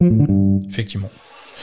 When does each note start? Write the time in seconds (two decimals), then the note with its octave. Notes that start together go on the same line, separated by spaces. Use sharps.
0.01 F3
0.10 A2
0.19 D3
0.29 G2